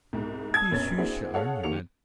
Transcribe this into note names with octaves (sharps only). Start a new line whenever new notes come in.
C2 G#2 B2
A5 D#6 E6 G#6
F1 A#1 B2 C#4 A6
A#3 C4 D4 E4 F#4 G#4
G#4 A4 C#5 F5 F#5
D#3 A#3 G4 C#7 F7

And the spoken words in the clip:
必须使儿女们